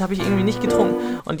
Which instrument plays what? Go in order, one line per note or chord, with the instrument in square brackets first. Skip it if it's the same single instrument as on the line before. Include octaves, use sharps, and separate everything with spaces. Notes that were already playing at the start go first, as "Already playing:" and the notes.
[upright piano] A#2 [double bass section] B3
[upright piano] F3 A#3 D4